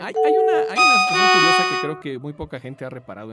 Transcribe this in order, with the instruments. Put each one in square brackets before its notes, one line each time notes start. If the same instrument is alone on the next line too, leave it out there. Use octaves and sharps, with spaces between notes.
[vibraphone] A4 F#5
[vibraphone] F#5 [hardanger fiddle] D#6
[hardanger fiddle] F#4 D#6